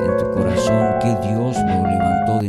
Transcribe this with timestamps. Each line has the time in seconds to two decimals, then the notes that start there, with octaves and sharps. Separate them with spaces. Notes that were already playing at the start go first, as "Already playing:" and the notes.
Already playing: A2 F#3 A3 B4 C5
0.08 C#5
0.23 C#5
0.37 A#2 F#3 A3 C#5
0.57 C5
0.67 E5
0.81 F#5
0.96 G5
1.55 G#2 D#3 G#3 F#5
1.70 F#5
1.85 F5
2.00 F5
2.11 F#5
2.22 F5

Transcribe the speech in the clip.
en tu corazón que Dios lo levantó de